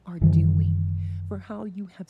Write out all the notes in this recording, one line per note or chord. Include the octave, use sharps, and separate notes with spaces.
F#1 D#3 E3 G3